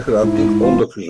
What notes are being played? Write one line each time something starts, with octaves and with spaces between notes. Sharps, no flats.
G#2 E4
E3 F4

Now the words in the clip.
Hrant Dink 19